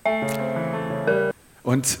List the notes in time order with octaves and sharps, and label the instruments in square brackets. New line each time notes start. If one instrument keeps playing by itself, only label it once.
[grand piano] A3 [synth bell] E5
[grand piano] C#3
C4
E3
A3
C#3
[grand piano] G3 [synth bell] A#4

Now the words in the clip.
Und